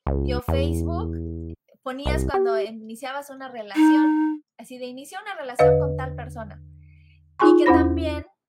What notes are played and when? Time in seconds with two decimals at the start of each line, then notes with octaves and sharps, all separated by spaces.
0.07 C#2
0.48 E2
2.06 C2
2.34 G4
3.76 D#4
5.59 E2 D3 B4 D#5 F5
7.39 D#4 F4 G#4 G#5 C6 C#6
7.66 E2 C#4 E4 C5 B5 A#6